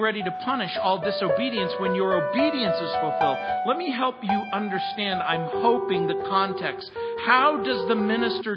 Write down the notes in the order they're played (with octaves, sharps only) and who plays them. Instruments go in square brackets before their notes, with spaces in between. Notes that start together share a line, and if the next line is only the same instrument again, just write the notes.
[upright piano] F#5
F#5
E5
D5
C#5
B4
B4
D5
E5
E5
F#5
G5
F#5
G5
F#5
B4
G4
F#4
G4
G4
G4
F#4
A#4
A#4
G4
G4
B4
A#4
G4
F#4